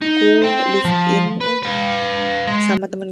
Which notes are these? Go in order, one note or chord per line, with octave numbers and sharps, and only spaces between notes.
D#4
C5 G5
F3
B4
B4 F5
G#3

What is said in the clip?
aku live in mm sama temen.